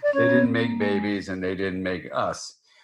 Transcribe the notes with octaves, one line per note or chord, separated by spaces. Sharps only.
D5
C#4 C#5
A#3
B3
C4
A#3
G#3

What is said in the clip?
They didn't make babies and they didn't make us.